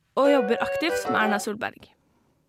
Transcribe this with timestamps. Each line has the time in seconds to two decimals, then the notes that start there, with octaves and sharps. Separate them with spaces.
0.24 F#3 F#4 B4
0.48 D5
0.57 C#5
0.88 G3 G4 B4
1.05 F#3 F#4 A4
1.21 F#3 F#4 G4